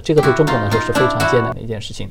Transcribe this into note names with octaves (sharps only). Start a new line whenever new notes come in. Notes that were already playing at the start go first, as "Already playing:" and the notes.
G4
E4 F#4
D#4 F4
D#4 F4
D4 E4
E4 F#4